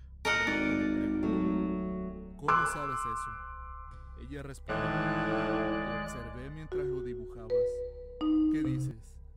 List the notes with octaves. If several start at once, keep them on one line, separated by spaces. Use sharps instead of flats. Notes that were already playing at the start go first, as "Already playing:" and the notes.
A#4 D#5 F#5
G#1 D5
F#3 A3
C6 D6 E6 F#6
A2 D#3 E3 G#3 D5 F#6
F#4
B4
D#4
C3